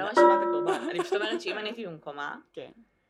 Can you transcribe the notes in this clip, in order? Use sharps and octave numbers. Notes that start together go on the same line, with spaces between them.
F4 C#5 D5 E6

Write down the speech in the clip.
לא מאשימה את הקורבן, אני פשוט אומרת שאם אני הייתי במקומה, כן.